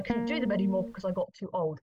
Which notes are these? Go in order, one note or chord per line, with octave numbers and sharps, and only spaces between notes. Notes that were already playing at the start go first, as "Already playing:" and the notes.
A#3